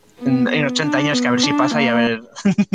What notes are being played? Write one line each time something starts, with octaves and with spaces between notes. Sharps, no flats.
B3
D4
B3
D4
A#3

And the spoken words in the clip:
en, en 80 años, que a ver si pasa y a ver,